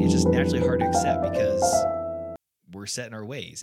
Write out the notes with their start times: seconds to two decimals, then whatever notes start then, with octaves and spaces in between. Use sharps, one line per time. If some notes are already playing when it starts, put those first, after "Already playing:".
Already playing: F2 E3 G3 B3 D4
0.26 B4
0.61 B4
0.81 G5
0.95 F5
1.08 E5
1.22 D5
1.35 C5
1.62 F5
1.73 E5